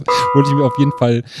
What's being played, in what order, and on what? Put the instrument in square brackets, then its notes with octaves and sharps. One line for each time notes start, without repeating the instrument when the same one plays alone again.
[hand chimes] B4 B5 D6 D#6 C7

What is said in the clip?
hol ich mir auf jeden Fall